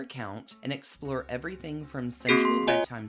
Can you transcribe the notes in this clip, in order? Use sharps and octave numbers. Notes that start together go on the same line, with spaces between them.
A#3 C4 F#4 G#4 B6 C7
C6
F4 C#5 D#5 G#5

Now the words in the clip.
account, and explore everything from sensual bedtime